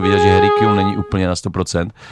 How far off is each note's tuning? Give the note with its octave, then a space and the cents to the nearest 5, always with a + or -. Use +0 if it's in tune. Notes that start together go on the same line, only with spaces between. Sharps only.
G#4 +0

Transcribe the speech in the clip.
Viděl, že Harry Kuehl není úplně na 100%,